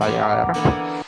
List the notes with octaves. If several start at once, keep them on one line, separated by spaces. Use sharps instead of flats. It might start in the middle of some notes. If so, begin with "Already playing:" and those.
F#3 G3 A#3 B3 G4 C6
D3 E3 A#3 B3 E4 G#4